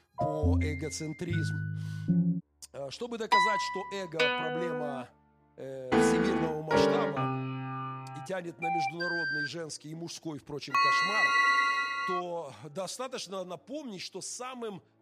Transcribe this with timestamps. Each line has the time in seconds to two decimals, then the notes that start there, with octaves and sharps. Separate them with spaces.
0.18 C#5 D#5 F5 B5
0.43 F2 C4
0.61 C7
1.30 G#2 D#3 F#6
2.08 E3 F3 C#4
3.32 B5
4.20 B3
5.92 D#2 E3 A3 B3
6.71 D3 G3 C#4 A#4
7.17 C3
8.63 G5
9.00 G6
10.75 C#6 F6 B6 C7